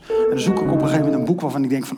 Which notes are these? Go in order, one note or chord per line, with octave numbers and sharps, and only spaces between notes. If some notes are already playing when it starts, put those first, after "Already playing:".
A4
B3
G#3
F#4
C#3 D#4
A3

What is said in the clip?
En dan zoek ik op een gegeven moment een boek waarvan ik denk van...